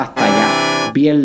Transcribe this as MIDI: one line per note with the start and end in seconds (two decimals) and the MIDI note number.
0.17 0.87 48
0.17 0.87 52
0.17 0.87 60
0.17 0.87 62
0.17 0.87 74
0.17 0.87 80